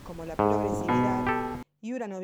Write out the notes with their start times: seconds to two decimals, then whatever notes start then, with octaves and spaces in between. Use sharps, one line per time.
0.39 G#2
0.89 B2
1.27 G4 A4